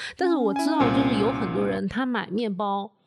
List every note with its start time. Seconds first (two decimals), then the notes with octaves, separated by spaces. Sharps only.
0.19 C#4
0.56 E4 G#5
0.80 C2 A#2 C4